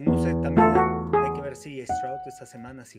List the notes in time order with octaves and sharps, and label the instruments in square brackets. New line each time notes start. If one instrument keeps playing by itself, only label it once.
[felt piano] E2
[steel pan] A3 F4 A4
F#4
G#4
[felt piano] F#5